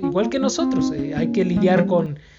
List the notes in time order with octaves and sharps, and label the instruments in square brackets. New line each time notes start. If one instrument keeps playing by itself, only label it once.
[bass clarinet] C#4 [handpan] F4
[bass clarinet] A#3
G#3
C4
[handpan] D#4
C#4
A#3
[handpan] G3 [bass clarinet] G#3
[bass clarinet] F3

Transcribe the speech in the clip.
Igual que nosotros. eh, hay que lidiar con